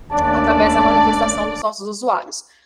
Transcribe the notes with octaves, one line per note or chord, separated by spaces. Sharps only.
D#2 C#3 A3 D4 D5 A5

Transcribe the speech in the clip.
através da manifestação dos nossos usuários.